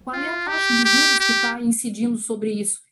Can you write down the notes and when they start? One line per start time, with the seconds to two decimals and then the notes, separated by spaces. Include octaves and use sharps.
0.13 F4
0.48 G4
0.85 G4
1.20 G4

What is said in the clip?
Qual é a taxa de juros que está incidindo sobre isso?